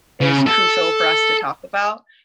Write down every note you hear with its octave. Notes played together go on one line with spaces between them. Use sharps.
C#3
A4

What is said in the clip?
is crucial for us to talk about